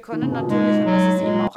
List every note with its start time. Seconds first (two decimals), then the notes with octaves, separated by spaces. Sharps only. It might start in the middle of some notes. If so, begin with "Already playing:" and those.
0.12 D#3
0.22 C#3
0.31 B2
0.41 A#2
0.49 G#2 G#3
0.86 F#3
1.17 G#2
1.22 A#2 G#3